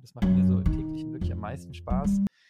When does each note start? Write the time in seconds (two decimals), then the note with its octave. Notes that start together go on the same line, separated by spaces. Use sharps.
0.22 F#2
0.66 D#3
1.21 F2
1.90 F#3
2.04 G3